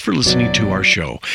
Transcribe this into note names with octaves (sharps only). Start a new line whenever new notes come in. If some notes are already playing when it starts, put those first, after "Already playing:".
F#1 D#2 B2 F#3 D5